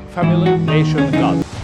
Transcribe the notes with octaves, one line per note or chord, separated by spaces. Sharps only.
G#2 E3 E4
F#4
D#2 D#3 D#4
C#4
F#2 C#3 E3 D#4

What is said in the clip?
Family, nation, God.